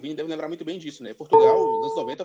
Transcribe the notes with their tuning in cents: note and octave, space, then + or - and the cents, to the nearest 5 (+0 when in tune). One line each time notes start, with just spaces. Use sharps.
A4 +15 A5 +40